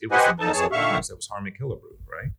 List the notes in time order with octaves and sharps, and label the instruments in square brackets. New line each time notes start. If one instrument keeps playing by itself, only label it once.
[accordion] G4 B4 C5 D#5 F#5 G#5
E2 A#2 F3 D#4 A4 A5
F2 E3 G#4 C#5 A5
A#2 D3 D#3 E5 F5 C#6